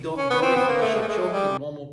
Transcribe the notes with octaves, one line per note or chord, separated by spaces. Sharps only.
C#4
B3
C4
B3
A#3
A3
G#3
A3
G#3
G3